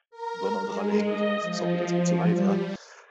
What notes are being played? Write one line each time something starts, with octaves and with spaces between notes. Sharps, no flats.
A#4
G#3
D#5
F3
G3